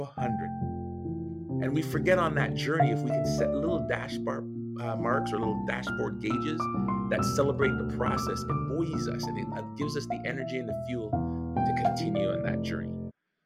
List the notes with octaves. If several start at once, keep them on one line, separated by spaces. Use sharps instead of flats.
F1 G5
F2
E3
C3
D2
D3
D3 F5
E5
D2
D5
A#1 E5
A#2
A#2
E5
A#1
G5
C2 A5
A#2 F6
A#2 E6
D6
C2
C6
E1 E6
D2 F6
E1 E6
D6
E6
D3 D6
A#1 E6
A5
A2
A#5
A#1 C6
F5
E3
E5
E1 E5
E2 F5
E1 G5
F5
E3
D5
F1